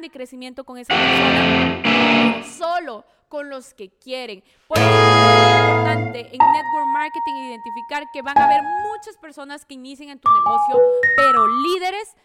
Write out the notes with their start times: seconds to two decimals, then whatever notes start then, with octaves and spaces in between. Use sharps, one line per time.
0.91 F2 A3 G4 F#5
1.85 A#3 B3 D4 F#4 E5 G#5
4.76 A2 A3 B3 D#4 G#4 F5
6.40 A#5
8.36 G#5
10.26 D6
10.46 G#5
10.74 B4
11.03 A#6
11.18 E6
11.37 D6